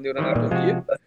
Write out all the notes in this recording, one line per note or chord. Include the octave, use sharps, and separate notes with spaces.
D#3 E3 G3
A#2
C3 F3 G#3 F#4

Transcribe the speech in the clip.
neuroanatomia